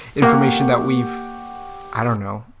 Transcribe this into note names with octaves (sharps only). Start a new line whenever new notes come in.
A#3 G4 F#5 C#6